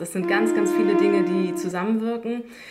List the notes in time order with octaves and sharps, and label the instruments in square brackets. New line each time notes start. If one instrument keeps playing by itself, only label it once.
[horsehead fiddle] D#4 F4